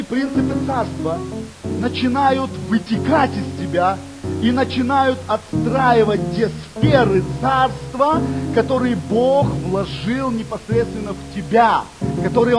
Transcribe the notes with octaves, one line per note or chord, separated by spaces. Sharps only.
C4
C#4
F2 C3 D#3 D#4
C#4
D#4
F#4
A3
F#2 D#3 A3
F#3
F#3
F#3
F3
F#2 C#3 F#3
A#3
C4
C#4
F#2 D#3
D#2 D#3 D#4
C#4
C4
A3
F3
A3
C#2 C3 D#3 F#3
F2 C#3 A#3
D#4
F#3
F3
C#2 C3 D#3
C#2 C#3 F#3
D#2 C#3 F#3
F3
F#3